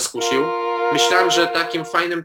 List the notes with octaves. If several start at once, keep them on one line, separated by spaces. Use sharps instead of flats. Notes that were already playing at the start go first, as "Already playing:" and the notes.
F4 A#4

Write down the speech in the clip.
skusił myślałem, że takim fajnym